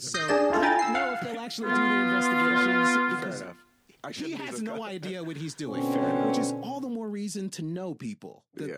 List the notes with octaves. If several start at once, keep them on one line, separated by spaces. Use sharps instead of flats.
D#6 G6 A#6 C7
D4 G#4 D5 E7
D4 E4 F4 A4
G5 G#5 A#5 B5 A6
E6 C7
F5 F#5
B3 F4
B2 D3 C4 C#4